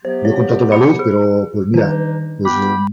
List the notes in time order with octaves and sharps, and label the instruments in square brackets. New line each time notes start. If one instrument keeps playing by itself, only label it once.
[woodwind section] F#3 B3 G4 [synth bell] C5
[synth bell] C#5
B5 C#7
G#4
[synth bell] D#3 B4 [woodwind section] D4 D#4
[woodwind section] B3 G5 B5 [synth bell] D6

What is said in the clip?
yo contrato la luz, pero pues mira, pues eh,